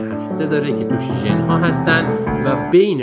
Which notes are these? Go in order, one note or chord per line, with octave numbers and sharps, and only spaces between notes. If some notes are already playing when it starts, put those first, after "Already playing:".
Already playing: A2 A3
D4
F#3
A3
A2
C3
E1
E3
E2
C3
E1
A3
D2
D4